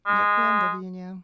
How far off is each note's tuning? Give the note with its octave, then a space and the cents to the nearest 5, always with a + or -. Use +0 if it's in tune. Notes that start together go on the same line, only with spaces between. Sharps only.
G#3 -10